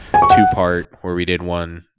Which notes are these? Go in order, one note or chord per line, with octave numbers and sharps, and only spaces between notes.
G#5
C#6
F#5